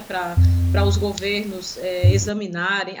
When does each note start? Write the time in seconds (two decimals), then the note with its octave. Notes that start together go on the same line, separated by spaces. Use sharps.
0.37 F2
2.03 G2